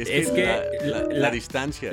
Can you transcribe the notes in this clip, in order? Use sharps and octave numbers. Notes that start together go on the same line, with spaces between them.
E2
B3 C4 B4 D5
G#4
D#4 F4 D#5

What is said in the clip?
Es, Es que, que la, la- la- la distancia.